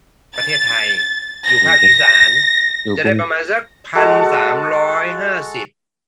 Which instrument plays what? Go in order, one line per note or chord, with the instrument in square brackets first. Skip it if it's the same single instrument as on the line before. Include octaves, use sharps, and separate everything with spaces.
[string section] A6
A#6
[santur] G#3 F#4 A4